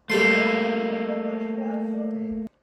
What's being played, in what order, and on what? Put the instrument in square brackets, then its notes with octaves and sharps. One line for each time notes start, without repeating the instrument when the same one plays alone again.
[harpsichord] G3 A4 C6 [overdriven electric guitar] A3 A#3